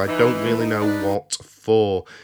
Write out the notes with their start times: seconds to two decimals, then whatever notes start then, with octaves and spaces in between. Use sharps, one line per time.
0.08 E3 D#4
0.46 A3
0.60 D#4
0.81 D4 B4